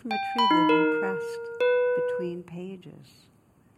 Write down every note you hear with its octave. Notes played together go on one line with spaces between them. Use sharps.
G5
B5
D#4
A#4
B4